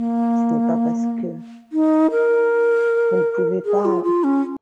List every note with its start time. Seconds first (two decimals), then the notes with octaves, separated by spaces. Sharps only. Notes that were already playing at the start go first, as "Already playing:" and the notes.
Already playing: A#3
1.72 D#4
2.11 A#4
3.65 G#4
3.85 F4
4.04 F4
4.24 C#4